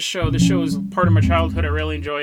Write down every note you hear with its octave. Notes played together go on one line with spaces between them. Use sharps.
A1 B2 C#4
F3 C#4
G3
G#2 F#3
E2 G#3 C4
E2